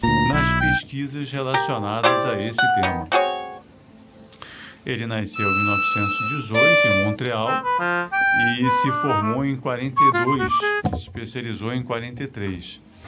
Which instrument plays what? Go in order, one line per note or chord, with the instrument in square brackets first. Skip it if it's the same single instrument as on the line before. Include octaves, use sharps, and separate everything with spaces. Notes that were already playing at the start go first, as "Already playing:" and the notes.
[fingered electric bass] D2 A#2 [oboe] A#5
[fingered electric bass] B1 [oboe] E4
[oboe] G5
[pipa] G4 A#4
E4 G4 C5 D5
F#5
D#3 B3
C4 F#4 G#4 C#5
[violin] E6
D5
[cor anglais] C4
B4
F3
G5
B4
D4
D#4
A3
[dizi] C#6
F4
C6
F#4
D6
G#4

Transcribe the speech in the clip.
nas pesquisas relacionadas a esse tema. Ele nasceu em 1918 em Montreal e se formou em 42, se especializou em 43.